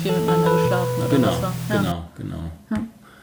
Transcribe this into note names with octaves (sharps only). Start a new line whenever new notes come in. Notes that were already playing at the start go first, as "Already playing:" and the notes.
Already playing: E3
A4
E3 A4
B4
B2
B2
E3
E3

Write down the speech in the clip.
viel miteinander geschlafen oder genau, was war? Ja. genau, genau.